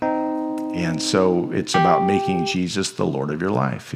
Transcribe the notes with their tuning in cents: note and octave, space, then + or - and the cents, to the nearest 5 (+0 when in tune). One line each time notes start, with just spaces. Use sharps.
C4 -20 D#4 +0
G4 +0 G5 +0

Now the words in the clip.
And so it's about making Jesus the Lord of your life.